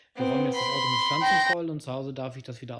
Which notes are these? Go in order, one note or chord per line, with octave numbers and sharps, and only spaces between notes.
B3 C4
B5 C6
G5 A#6